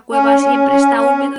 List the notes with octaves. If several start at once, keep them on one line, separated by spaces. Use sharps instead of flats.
C#4
C#4
C#4
C#4